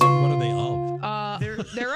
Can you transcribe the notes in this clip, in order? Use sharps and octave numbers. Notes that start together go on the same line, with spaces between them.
C#3 F4